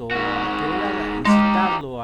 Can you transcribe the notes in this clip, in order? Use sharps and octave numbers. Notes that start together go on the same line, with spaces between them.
G#2 F#4
G#3 D#4 G4